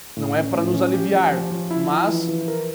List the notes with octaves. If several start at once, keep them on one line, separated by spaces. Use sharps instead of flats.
A2
C#4
A2
C#4
G4
F3
F3
F3
E4
E4
E3
E3
A#4